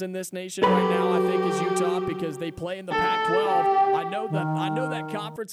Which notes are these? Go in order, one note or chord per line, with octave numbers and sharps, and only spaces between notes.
F#3 F#4 G4 A4 B4 B5
A4
G4
D#3